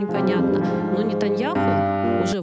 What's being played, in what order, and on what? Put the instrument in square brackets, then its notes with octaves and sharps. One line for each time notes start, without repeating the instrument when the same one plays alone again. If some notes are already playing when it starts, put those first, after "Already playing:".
Already playing: [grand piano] G#3
F3
[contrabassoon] C3 [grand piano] G3
[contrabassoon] G#2
F2
G2
[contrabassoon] G#2 [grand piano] F3
[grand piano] G2
[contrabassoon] A#2